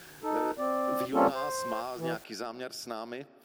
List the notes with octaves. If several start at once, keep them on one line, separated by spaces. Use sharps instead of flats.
D#4 A4
C4 D5
G3 A#3 C4 C#4 F4 A4
C5
E3